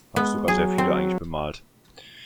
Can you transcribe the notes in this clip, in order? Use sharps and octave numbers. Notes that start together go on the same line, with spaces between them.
G#3 B3
F#3 G#4
C4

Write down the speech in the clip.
Habe ich sogar sehr viele eigentlich bemalt.